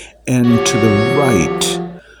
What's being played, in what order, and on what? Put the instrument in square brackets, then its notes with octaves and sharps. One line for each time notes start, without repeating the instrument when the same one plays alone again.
[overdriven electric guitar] F3 F#4 [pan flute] G4 [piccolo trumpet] C#5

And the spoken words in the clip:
and to the right